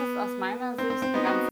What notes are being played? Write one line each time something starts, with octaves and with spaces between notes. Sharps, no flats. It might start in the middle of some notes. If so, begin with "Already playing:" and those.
Already playing: B3
C4
C4
C4
B3 D#4
D#4 F#4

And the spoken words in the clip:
ist aus meiner Sicht ein ganz